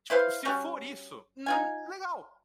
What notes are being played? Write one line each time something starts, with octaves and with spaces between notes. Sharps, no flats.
E4 B4 C5 F5
G3 C#4 F#4
D#4 F4 G#5